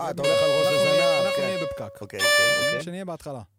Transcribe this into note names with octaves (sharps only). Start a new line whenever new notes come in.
C#5
D5 A6